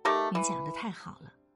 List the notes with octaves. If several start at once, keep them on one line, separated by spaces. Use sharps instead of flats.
A3 D#4 G4 A#4
E3